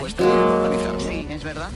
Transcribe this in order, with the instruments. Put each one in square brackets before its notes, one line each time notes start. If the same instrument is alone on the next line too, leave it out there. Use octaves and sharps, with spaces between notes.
[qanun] F#3 G#3 A#3